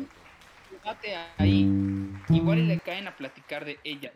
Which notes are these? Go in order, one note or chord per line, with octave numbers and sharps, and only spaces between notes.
G2
E3